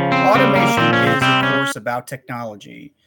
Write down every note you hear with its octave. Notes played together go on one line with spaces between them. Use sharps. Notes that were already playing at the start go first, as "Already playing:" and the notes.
Already playing: C#3 F3
C4
C#3 G3 C4
A#3
A#2 F3 C4
C#4
C4
C3 G3 C4
C#4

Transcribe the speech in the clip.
Automation is, of course, about technology.